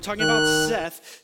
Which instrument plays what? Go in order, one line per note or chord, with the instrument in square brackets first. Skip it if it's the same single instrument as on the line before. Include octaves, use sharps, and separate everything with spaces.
[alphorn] D#3 [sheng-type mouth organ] F#6